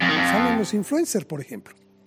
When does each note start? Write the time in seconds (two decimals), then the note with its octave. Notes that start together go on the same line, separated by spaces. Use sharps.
0.01 F2
0.09 D#3
0.16 F2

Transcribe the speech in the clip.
salen los influencers, por ejemplo.